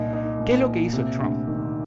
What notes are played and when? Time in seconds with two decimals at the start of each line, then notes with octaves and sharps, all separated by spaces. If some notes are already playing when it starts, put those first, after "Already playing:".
Already playing: C2 A#2 D#4
0.13 D#4
0.39 A#2
0.66 A#2
0.93 C3
1.20 D2
1.47 D#3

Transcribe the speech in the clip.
¿Qué es lo que hizo Trump?